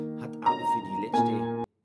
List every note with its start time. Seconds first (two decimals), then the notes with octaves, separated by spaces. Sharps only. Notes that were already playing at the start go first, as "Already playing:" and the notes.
Already playing: D#3 A#3
0.46 A#5
1.13 A#2 A#3 G#5